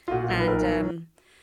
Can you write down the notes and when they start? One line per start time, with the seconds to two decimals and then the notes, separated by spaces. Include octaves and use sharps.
0.08 F4
0.11 A#2 F#4
0.29 B1
0.40 B4
0.47 B1 A#4
0.64 F#3